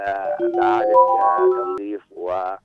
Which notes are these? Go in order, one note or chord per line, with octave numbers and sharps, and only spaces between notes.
D5
F4
F#5
C5
B5
G5
C#6
F#4
E6